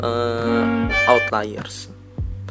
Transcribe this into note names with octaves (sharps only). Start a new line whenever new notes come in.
A#3 C#4
D5 G5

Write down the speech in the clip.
uh, outliers.